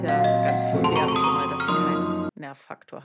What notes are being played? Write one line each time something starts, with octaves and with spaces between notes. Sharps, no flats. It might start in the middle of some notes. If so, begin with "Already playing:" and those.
Already playing: A#2 F#3 C4 F#4
F5
D#5
F#5
F2 C#3 A3 C4 F#4
A5 C6
A#5 C#6
C#6
D#6
A#5 C#6
F6
F#2 F3 A#3 D#4 C6 D#6